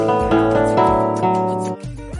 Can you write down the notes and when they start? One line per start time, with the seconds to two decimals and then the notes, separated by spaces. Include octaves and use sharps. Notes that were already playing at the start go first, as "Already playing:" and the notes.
Already playing: A2 E3
0.08 B3
0.31 A2 C#4
0.55 D4
0.77 F#3 E4
1.23 F#3